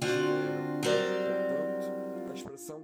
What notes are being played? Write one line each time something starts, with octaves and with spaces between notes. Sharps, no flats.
D3 C4 D4 F4 F#4 F#5
F#3 G3 C4 A#4 D5